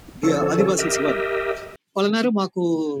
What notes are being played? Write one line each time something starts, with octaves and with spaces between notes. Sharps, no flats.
D3 F3 C#4 A4
G4 A#4 D#5 E5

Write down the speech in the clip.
ఆదివాసీ శివారులు. వాళ్ళు అన్నారు మాకు